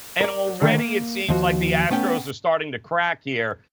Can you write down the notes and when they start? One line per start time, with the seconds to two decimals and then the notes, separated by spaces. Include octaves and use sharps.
0.21 A#4 D5
0.62 D3 D#3 A3
0.78 A#3
1.29 D#2 F3 F#4
1.91 A3 B3 C#4 G5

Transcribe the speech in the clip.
and right. already it seems like the Astros are starting to crack here.